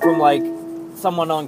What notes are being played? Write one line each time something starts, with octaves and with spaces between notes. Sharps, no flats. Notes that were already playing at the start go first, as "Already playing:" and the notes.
E4 G#4 E5